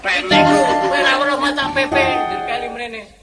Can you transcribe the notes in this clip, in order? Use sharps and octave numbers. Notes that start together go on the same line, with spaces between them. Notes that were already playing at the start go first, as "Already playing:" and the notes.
D4 D5 D#5 F5
D4
G#4 D5 D#5 F#5 G5